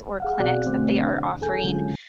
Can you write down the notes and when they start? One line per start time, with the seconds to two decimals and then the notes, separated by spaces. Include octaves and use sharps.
0.20 G#4 F5 F#5
0.39 B2 C4 F#4 G#4 D5 F#6
0.67 B2 D3 A3 C4
0.99 D4
1.40 D#2 G#4 A4 G#5 G6
1.64 D3 F#3 G#3 C#4 F4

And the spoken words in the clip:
or clinics that they are offering,